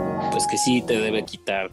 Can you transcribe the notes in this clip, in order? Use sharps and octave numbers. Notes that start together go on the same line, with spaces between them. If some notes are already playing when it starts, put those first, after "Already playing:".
Already playing: F#1 F#2 D#3 G#3 C#4
G#5
E2 B2 F#3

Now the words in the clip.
pues que sí te debe quitar